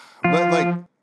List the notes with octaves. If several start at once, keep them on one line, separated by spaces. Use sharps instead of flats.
F3 F4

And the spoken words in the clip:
but like,